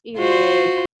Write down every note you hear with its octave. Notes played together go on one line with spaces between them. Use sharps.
F4 F#4 C5